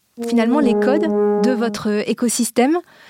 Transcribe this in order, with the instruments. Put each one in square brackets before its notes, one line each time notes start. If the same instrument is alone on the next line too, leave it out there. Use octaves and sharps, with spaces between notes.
[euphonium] A#3
G#3
G#3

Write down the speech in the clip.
finalement les codes de votre écosystème